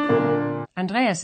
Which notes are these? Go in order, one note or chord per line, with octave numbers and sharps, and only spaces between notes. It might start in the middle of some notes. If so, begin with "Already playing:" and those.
Already playing: D4
A#2 D3 A#3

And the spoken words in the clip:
Andreas